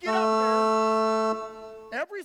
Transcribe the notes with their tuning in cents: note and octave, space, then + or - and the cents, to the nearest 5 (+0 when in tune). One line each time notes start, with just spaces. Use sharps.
A3 +0 E6 +25